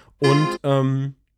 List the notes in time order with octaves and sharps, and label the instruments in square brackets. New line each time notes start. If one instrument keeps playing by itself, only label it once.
[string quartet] G#3 C4 G#4 C5 [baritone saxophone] F4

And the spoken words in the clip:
und ähm,